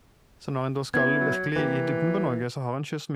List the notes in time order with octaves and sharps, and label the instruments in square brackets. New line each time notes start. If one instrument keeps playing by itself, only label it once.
[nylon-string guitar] B3 C#4 E4 [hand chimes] G#6
[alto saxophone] F#3
[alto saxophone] E3 [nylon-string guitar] A#3 G4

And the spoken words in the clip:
Så når en da skal virkelig i dybden på noe, så har en ikke så